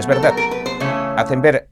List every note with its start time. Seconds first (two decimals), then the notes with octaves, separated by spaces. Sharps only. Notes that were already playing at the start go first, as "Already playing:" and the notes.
Already playing: B2 F#3 A3
0.12 A4
0.23 A#4
0.37 A#4
0.51 B4
0.66 C5
0.80 C#3 E3 A3 C#5